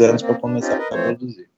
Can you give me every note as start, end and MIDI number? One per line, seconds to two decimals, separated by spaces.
0.01 0.16 50
0.01 0.16 52
0.01 0.16 57
0.01 0.16 63
0.20 0.36 58
0.20 0.36 60
0.43 0.55 62
0.60 0.77 60
0.60 0.77 61
0.60 0.77 63
0.60 0.77 65
0.60 0.77 67
0.78 0.88 70
0.78 0.88 71
0.78 0.88 75
0.92 1.10 52
0.92 1.10 53
0.92 1.10 57
0.92 1.10 60
0.92 1.10 72
0.92 1.10 73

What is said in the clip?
anos para começar a produzir.